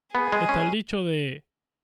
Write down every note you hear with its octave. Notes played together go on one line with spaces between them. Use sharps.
B3 G#4
G#3
C#4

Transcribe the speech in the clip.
está el dicho de